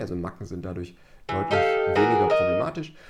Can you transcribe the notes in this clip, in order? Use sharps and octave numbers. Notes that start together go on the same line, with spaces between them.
E3
D#4 G4 A4 F5
E3 F#4 G#4 A#4
A#4 D#5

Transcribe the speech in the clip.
Also Macken sind dadurch deutlich weniger problematisch